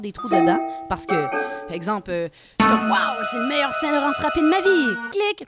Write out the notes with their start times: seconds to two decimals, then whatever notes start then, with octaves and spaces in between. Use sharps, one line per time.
0.18 D#6
0.31 E4 A#4 E5 G5
1.09 G#4 C#5 G5 E6
1.32 D4 A4 C#5 A5
2.60 A3 D#5 E5 F#5
4.65 A#3 F#6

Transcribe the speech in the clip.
des trous dedans parce que, exemple, euh, je suis comme, waouh, c'est le meilleur Saint-Laurent frappé de ma vie. Clic!